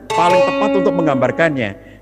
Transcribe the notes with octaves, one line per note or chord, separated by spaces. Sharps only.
A3
C#4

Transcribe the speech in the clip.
paling tepat untuk menggambarkannya.